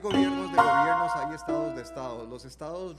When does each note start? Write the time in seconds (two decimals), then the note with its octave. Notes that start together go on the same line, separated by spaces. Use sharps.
0.11 C#4 F#7
0.58 F5 A#5 C6 C#6 F6 F#6
1.49 E4